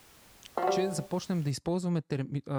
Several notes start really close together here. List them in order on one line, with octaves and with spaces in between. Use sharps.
F3 F#4 G3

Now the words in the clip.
че започнем да използваме терми,